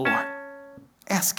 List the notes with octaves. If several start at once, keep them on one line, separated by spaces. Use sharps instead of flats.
C#4 A5